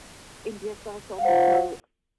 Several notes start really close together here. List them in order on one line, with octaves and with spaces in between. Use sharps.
F5 F#5 C5 F4